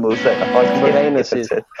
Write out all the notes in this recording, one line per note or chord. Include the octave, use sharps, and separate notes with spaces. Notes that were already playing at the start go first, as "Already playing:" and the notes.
A2 B3 C#4
G3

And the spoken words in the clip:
modstander. Hold kæft, er assist.